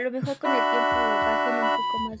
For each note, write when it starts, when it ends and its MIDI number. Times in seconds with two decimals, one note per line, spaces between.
0.44 1.75 62
0.44 1.75 66
0.44 1.75 76
0.44 1.47 83
1.62 2.06 83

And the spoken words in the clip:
lo mejor con el tiempo bajen un poco más